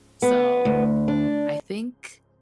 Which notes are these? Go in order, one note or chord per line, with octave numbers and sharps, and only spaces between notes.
B3
D2
D4